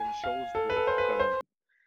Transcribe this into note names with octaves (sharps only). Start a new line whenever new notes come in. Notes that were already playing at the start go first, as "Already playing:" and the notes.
Already playing: G#5
F5
A4
B4
A4
C5
B4
C5